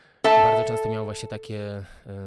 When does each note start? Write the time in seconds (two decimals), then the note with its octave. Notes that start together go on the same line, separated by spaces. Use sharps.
0.24 A4 E5 A5